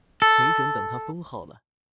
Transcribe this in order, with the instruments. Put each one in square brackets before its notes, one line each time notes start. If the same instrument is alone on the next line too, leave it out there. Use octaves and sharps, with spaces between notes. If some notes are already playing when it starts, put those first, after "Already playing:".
[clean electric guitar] A4